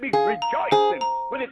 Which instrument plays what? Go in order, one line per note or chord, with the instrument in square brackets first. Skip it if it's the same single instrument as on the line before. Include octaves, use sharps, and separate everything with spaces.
[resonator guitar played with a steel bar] G#4 [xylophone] F5
[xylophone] A#5
[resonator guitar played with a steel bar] G#4 [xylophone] C5
[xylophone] A#5